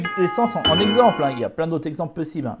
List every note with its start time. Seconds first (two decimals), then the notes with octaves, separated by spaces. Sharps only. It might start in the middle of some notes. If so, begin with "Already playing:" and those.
0.05 G#4 G#5
0.65 G#1 G3 F#7
0.78 A#3 C#4 D#4 F4 F#4 B4